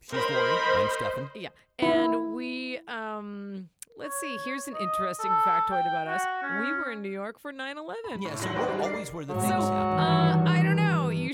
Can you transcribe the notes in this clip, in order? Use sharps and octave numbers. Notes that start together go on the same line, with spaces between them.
A#4 C5 D#5 B5
E4
C#5
D#5
A4
G5
F#4
C#4
B5
A2
F1 D#3 F#3 A#6 F#7
F#4 B4 C5 D5 D#5 G5
G3 G#3 D#4 F#4
A#4 D5 C7
G#2 F#3 G#3
G2 D#3 E3